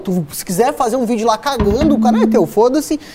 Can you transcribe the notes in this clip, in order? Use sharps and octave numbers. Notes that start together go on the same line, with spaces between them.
G#3
C4
A3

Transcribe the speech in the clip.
Tu, se quiser fazer um vídeo lá cagando, o canal é teu, foda-se.